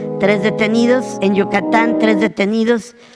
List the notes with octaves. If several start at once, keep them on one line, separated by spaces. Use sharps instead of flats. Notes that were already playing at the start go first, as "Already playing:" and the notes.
Already playing: D#3 G#3 B3
B2 G#3 C#4
A#2 G3 B3 D#4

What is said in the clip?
tres detenidos, en Yucatán tres detenidos,